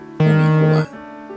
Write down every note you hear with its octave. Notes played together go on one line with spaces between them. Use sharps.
D#3